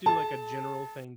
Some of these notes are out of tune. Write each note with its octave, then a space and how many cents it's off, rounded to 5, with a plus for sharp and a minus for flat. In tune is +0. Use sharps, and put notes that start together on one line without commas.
A4 -45 A5 +0